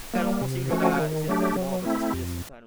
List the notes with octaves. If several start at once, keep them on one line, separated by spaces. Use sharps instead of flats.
G3 A#3
C3
F3 A3 C#4 F#4
D#3
F#3 A3 D4 G4
F#3
A3 C4 E4
F2